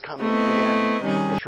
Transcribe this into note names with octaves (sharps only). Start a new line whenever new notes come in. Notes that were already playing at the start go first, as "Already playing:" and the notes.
A3 B3 C4 E4 D#5
C3 D#3 G3 C#4 G#4